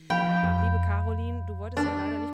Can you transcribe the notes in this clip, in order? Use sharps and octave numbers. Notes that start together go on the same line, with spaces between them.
F3 F5 G5 B5 G6
F2
D4